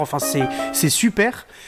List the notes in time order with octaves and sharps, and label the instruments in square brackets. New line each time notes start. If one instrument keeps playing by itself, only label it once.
[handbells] C#4 E4 G#4 C#5 [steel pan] D#5
[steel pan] G5
E5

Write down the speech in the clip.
Enfin, c'est c'est super.